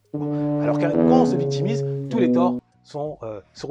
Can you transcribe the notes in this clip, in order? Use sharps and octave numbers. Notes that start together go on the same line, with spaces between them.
D3
E2
C#3
B2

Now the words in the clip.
Bon. Alors que quand on se victimise, tous les torts sont euh,